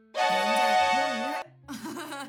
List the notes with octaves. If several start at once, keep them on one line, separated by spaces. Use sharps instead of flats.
C#5 D#5 F#5 A5